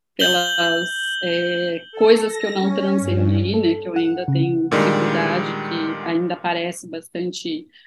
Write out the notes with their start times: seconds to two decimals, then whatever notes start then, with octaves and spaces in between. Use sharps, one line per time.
0.20 G6 F#7 G7
1.92 A4
2.25 A#6
2.58 C#4
3.00 G2
3.54 A4
3.96 F#5
4.28 C#3
4.71 A#2 D3 D#3 G3 G#3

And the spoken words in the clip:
pelas é, coisas que eu não transcendi, né? Que eu ainda tenho dificuldade, que ainda aparece bastante